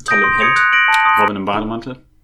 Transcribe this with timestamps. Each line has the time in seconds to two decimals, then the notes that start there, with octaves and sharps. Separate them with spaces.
0.08 D#6 G6 A#6 D7
0.24 C6
0.40 D#6 G#6 C#7 F7
0.56 F#6
0.72 A#6 D7 F#7
0.88 A5
1.05 C6 D#6